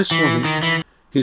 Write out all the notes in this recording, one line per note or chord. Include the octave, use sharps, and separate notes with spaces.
E3
D#3
E3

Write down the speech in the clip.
I saw him. He